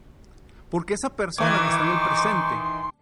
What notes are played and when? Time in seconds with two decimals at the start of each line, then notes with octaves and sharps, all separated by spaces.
1.38 D#3 E3 D#4 C#6 D6 G#6
1.83 C6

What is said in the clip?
Porque esa persona que está en el presente,